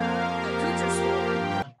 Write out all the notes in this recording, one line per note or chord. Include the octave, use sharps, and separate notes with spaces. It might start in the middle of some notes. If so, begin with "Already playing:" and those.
Already playing: F2 F3 A#3 A#4 F5
G4
G4
G2 G5